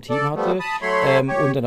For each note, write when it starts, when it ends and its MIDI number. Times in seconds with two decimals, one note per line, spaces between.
0.10 0.28 69
0.10 0.28 74
0.35 0.52 53
0.35 0.52 55
0.35 0.52 57
0.35 0.52 59
0.60 0.76 81
0.60 0.76 83
0.60 0.76 87
0.82 1.19 54
0.82 1.19 57
0.82 1.19 73
0.82 1.19 83
0.82 1.19 84
1.28 1.52 67
1.28 1.52 73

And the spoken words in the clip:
Team hatte ähm, und dann